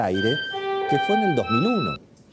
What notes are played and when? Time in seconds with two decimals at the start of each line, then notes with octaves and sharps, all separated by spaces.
0.16 G6
0.54 G4
0.88 G5
1.45 E6